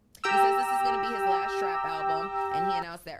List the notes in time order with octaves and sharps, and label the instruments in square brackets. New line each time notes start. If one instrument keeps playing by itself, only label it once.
[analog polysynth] G4 G5 A#5 E6